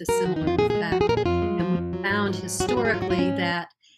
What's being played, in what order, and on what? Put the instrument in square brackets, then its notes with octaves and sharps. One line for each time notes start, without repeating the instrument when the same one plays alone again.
[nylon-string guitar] F#3 A#4
D#3 F#4
D#4
F2
F4
A#2 G#4
G#3 G#4
F3 F#4
G#4
A#2 A#4
G#4
F2 F4
G#3
F3
F2
F#3
G#2
F#3
G#2
F#3 F#4
G#4
G#2 F#4
G#4
F#3 F4
F#4
G#2 F4
C#4
G#2